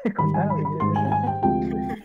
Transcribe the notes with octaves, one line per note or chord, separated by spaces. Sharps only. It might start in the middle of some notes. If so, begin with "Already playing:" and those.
G#2 D#3 G3 B5
G#5
B5
B5
G#2 D#3 G3 C6
G#5
G#5
G5
D2 C3 F3 G#3 G5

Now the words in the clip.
contanos si querés eso.